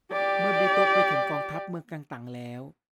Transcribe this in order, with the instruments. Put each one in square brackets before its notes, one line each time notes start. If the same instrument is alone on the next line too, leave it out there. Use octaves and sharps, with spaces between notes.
[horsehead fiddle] G4 D5